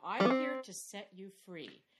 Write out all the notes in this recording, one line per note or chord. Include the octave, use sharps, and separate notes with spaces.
G3
B3
C4